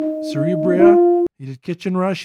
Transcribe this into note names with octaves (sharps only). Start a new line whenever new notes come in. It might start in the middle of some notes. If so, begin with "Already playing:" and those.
Already playing: D#4
D#4
F4